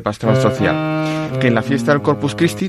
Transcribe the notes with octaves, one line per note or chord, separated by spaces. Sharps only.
C3
D#3
C3
A#2
G#2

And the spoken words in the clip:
Pastoral Social que en la fiesta del Corpus Christi